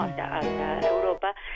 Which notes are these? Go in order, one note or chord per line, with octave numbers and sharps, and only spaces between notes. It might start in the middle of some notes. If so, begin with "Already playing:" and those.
C#3
E2 G#3 F#4 A#4 B4 F#5
G4 G#4 A#4 B4 D5 E5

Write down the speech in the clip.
Hacia, hacia Europa,